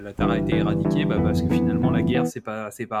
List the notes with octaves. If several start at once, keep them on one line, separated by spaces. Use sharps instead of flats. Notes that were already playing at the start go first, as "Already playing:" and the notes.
G1 G2 E3
G1 G2 E3
G1 G2 E3
G1 F2 E3 B3
G1 F2 E3 B3
G1 F2 E3 B3
E3 B3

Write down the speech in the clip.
la Terre a été éradiquée, bah parce que finalement la guerre s'est pas s'est pas